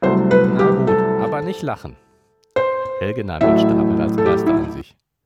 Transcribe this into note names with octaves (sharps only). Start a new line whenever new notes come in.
C2 C3 F#3 A3 C5
B4
G4
A4
C5
A1 A2 F#3 A3 E5
A4
G4
E4